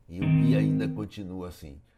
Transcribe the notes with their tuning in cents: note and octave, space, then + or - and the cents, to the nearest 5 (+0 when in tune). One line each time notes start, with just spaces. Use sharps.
D#3 +5 C4 -15